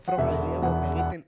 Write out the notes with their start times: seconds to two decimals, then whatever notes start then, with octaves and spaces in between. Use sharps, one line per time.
0.08 F#5
0.18 E1 E5
0.62 E2 F#5
0.98 F#5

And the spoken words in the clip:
froga gehiago egiten